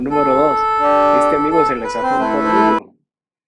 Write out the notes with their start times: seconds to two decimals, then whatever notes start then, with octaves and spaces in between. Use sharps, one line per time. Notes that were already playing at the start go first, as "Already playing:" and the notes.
0.10 A4
0.80 D4 G4
1.50 A4
1.84 B4
2.02 C4 C5
2.19 A3 E4 A4 B4
2.45 C5
2.55 B4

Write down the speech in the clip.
Número dos, este amigo se le zafó un tornillo.